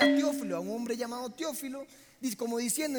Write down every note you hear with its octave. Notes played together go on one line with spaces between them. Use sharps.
C#4 D5